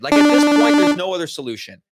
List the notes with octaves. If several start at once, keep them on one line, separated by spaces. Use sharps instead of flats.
D4